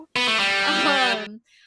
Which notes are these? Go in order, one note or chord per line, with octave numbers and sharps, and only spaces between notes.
B3
A3
G3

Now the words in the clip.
But, um,